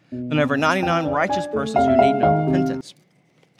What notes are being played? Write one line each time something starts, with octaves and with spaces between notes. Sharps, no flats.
B2
C4
C4
E3 G5
D4
D4 G#5
A3
C3 F5
E5
G#3 F5
D#3 F5
C3